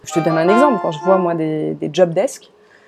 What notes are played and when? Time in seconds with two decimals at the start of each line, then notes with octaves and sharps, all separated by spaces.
0.12 D#5 G5
0.30 D5 F5
0.48 F4 F5 A5
1.02 F4 A5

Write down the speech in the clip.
Je te donne un exemple. Quand je vois moi des, des job desks,